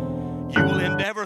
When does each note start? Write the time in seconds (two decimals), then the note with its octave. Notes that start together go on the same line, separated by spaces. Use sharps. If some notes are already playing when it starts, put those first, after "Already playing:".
Already playing: E1 D2 D3 C4
0.56 A1 G2 D3 F#6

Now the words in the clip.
You will endeavor